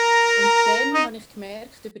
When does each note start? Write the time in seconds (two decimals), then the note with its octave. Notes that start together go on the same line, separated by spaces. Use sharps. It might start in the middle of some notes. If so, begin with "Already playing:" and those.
Already playing: A#4 A#5
0.94 D#4 D#5